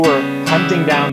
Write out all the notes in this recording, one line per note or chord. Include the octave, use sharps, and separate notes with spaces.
C#3 G3 B3 C#4
C#3 E3 G3 B3 E4
C#3 G3 B3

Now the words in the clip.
were hunting down